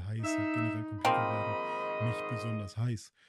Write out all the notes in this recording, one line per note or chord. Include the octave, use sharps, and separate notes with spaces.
D#4 E5
G#2 D#3 F3 A#3 C4 D#5 B5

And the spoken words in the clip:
heiß halt generell Computer werden, nicht besonders heiß.